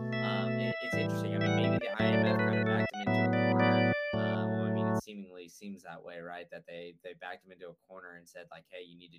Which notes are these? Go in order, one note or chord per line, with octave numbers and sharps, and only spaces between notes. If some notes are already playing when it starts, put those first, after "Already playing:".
Already playing: B2 A3
E5
A2 E3 G3
E5
F#5
E5
D5
A2 F#3 A3 E5
D5
C5
B4
B4
A4
E5
F#5
A2 F#3 B3 E5
D5
D5
A2 F#3 A3